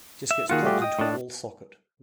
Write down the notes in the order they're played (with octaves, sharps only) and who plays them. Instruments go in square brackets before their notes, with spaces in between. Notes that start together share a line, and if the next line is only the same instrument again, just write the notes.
[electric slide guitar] E5
[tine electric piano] D#3 A#3 C#7 [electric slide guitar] F4 F#4 G#4
[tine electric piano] G3 A3 G4
D#5 G5 D#6
[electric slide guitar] A2 D4